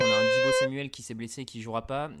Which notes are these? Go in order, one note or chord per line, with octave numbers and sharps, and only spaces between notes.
C5